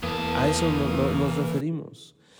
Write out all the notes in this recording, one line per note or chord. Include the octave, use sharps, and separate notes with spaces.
E2 E3 A#3 B4 A5 D#6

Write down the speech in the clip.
A eso no, nos referimos.